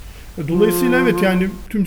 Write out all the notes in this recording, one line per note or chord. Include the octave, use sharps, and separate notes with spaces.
F3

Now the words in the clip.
E, dolayısıyla evet yani tüm